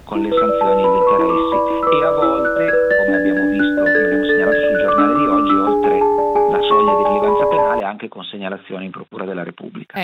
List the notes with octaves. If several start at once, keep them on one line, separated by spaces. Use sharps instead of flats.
E4
B4
E6
D5
A5
B4
B4 B5
B5
B4
C#6
E4
D6
E4
D5 B5
E4
E6
B4 D6
D5
E4 E6
D5
F#6
D5
B4 G#6
D5 A6
D4
G#6
D4
G#6
D4
D4 F#6
D5
A6
A4 G#6
D4
A4 A6
D5
G#6
D5
F#6
D5
D6
D4 E6
D4 D6
D4 D6
D4 E6
G#4 G#5
G#4 G#5
G#4 A5
D5 A5
G#4 G#5
G#4
G#4 C#6
D5 A5
D5 G#5
G#4
B5
D5
B5
D5 A5